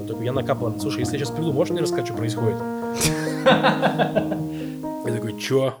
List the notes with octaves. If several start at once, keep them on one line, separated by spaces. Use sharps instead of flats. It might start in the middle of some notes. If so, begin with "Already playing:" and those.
Already playing: G#2
A#3
A#1
G#2
G#2
A#1
A#3
G#2
F3
F4
G#2
A#3
A#3
A#3
D#3
C4
D#3
C4
D#3
D#2
D#3
C4
D#4
G#3
D#4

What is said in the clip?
Он такой, я на Каплан. Слушай, если я сейчас приду, можешь мне рассказать, что происходит? Я такой, чё?